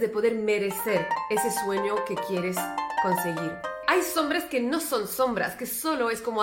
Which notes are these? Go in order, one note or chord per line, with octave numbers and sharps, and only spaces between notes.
A4
A#4
C5
A#4 D5
A#5
A5 C6
G5 A#5
G5 A#5
A4 C5
A4 C5
A#4 D5
D5 F5
G3 D4 F4 F5 A5
A5 C6
A5
G5 A#5
A#5
F5 A5
D5 F5
C5 D#5
C5 D#5
D5 F5